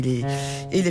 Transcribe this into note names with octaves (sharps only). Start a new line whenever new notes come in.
C#3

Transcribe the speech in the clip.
les, et les